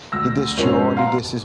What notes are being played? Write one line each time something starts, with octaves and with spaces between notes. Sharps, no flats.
D2 E6 A#6
F2 G#2 C#4 A#4 C5 F7
F5 F#5 A#5 C6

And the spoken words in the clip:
e deste óleo e desses